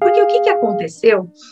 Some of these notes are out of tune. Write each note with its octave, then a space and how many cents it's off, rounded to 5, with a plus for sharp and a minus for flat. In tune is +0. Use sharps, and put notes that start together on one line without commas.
G#4 -20 F5 +0